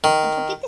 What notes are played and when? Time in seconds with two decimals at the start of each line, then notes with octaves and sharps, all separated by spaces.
0.04 D#3